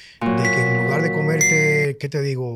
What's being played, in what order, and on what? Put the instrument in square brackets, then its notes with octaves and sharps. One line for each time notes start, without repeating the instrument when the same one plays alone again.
[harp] A#2 F#3
[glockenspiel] B6
C7